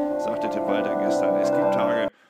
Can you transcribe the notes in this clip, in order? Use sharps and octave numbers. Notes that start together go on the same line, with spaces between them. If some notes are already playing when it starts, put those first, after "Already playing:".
Already playing: D3 C4 D4
F3 A3
C3 G4
F4
G3
E4
C3 B3 D4
G3
C3 C4 E4
G3
C3 C5
B4
G3 A4 C5
D3